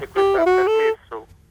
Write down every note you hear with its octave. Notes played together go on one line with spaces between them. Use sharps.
G4
E4
F#4
A4